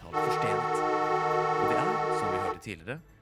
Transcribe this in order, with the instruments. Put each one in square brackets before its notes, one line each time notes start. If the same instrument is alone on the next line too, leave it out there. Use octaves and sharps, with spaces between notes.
[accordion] D#3 F#4 A4